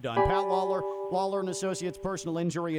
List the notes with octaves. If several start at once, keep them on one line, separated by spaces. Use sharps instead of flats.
G4 D5 G#5 B5